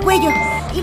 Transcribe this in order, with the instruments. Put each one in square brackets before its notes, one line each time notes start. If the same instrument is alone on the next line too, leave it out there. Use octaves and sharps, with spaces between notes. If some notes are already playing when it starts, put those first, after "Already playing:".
Already playing: [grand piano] G4
[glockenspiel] A5
C7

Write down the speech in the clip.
cuello y